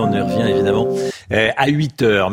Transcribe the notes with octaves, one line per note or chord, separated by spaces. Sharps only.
C#3 F#3 B3 F5
D5
C5
G4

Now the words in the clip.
On y revient évidemment euh, à 8h.